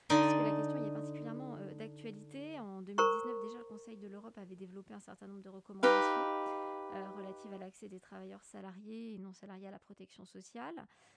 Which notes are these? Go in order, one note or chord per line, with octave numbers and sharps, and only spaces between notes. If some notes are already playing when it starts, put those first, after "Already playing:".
D3 D#4 D5 G#5
A#4 C5 A#5 C#6
D#4 G4 B4 F5